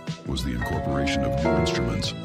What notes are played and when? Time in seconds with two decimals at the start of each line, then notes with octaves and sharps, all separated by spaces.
0.61 C#4 A4 F5 A#6
0.96 C#4 C#5 G#5
1.44 E3 F4 F#4 A4 A#4 E5 C7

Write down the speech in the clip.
was the incorporation of new instruments